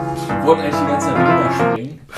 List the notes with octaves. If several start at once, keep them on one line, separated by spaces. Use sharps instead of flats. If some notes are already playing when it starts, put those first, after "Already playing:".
Already playing: C#2 C#3 E3 F4
G2 E3
G2 E3 E4
C#4
E4
F2 C3 F3 F4
F4
E4
C#4
C3 F3 A#3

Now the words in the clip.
und wollte eigentlich die ganze Zeit runterspringen.